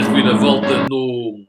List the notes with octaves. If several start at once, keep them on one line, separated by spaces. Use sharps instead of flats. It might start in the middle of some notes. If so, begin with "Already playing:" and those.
Already playing: A2 G#3 C#4 D5
G#2 G#3 C#4 C#5